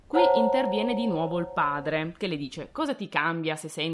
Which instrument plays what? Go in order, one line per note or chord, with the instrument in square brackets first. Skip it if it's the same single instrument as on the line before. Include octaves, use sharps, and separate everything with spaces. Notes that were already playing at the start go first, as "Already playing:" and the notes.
[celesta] C5 C#5 F#5 A5 A#5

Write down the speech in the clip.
Qui interviene di nuovo il padre, che le dice cosa ti cambia se sei in